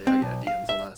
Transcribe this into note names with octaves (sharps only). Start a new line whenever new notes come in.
C4
B1
F5
E5